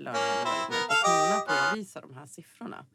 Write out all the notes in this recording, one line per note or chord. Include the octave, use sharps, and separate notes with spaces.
A#3 C#4
C4 E4
B3 A#4
A4 F5
G4 D#5 D6
B3 C#4 F4